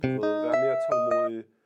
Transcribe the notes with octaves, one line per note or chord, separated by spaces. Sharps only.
C3
D#4
E5
D#5
D#5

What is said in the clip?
Du ved, vær mere tålmodig.